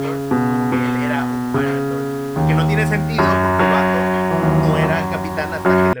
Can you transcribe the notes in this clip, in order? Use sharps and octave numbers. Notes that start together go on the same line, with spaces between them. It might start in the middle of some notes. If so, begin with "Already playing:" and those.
Already playing: C#3
B2
B2
C#3
D#2 D#3
F#2 F#3
F#2 F#3
E3
D#2 D#3
E3
F#2 F#3
F#2 F#3